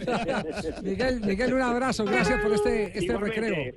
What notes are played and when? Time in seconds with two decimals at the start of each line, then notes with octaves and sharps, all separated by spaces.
2.06 B3
2.13 F#4
2.19 F3
2.26 G#4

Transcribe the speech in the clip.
Miguel, Miguel, un abrazo, gracias por este, este recreo.